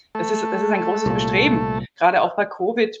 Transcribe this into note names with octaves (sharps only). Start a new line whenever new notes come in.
A3
C2 A#2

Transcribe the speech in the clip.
Das ist, das ist ein großes Bestreben, gerade auch bei Covid.